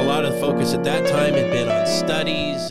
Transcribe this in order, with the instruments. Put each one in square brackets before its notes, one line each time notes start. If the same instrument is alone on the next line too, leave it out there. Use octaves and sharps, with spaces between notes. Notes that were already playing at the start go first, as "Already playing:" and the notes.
Already playing: [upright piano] C#3 F3 A#3 C#4 [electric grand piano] D5
[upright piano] C#3 F3 A#3 C#4
[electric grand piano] C5
C#5
[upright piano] F3 G#3 B3 D#4 [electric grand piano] D5
[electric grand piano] C#5
D5
E5
[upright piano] F3 G#3 B3 D#4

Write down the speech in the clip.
lot of the focus at that time had been on studies